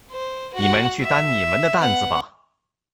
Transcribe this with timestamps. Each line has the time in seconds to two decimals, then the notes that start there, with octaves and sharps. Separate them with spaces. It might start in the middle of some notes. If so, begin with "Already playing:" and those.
0.12 C5
0.54 F#4 F#5
1.01 E5
1.79 B3 F#5